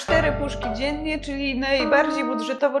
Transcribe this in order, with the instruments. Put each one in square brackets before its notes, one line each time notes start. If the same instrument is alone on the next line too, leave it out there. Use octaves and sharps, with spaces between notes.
[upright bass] F#1 A#2 [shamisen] D#3 D5 [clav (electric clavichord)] G3 A3 F5
[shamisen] B4 E5 F#5
[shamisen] D4 [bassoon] D#4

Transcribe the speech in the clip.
cztery puszki dziennie, czyli najbardziej budżetowo